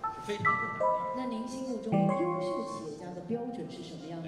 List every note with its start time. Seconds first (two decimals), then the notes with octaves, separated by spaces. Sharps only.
0.04 A5 E6
0.45 D6 E6 B6
0.80 C5 D#5 B5
1.92 E3 G3 D5 G5
2.09 C#5 C6 C#6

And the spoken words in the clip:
是非常之难的。那您心目中优秀企业家的标准是什么样的？